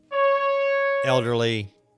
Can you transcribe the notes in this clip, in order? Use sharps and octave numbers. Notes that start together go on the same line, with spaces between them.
C#5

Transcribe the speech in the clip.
elderly,